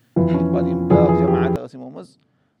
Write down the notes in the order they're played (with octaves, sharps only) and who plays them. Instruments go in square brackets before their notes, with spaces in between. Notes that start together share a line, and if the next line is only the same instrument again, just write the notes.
[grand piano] F2 E3 F4
C#4
F4
F2 E3 G#4
G#4
G4